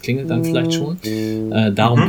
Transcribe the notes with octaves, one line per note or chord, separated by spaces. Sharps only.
E3
A2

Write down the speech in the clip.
klingelt dann vielleicht schon. Äh, darum Mhm.